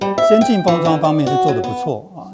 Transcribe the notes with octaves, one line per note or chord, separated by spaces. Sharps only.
G3
E5
G5
E3
D3
D5
F#4
F#3
B3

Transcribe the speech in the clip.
先进封装方面是做得不错啊。